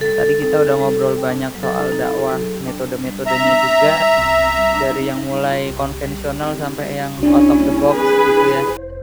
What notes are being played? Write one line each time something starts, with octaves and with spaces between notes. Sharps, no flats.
A4
A4
E5 A#5
C#4 D4 E4
G#4 B4